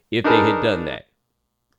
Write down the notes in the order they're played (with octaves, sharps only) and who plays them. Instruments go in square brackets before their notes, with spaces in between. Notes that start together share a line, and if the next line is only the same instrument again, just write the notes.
[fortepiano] D4 D#4 G#4 A#4 B4 A5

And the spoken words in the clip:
if they had done that.